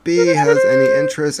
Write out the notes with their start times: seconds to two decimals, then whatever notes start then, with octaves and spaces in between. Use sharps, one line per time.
0.16 A#4
0.26 C5
0.36 G#5
0.45 A#4
0.55 C5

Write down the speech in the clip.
B has any interest